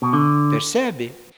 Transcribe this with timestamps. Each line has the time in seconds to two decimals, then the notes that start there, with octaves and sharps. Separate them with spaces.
0.02 B2
0.13 D3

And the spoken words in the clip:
Percebe?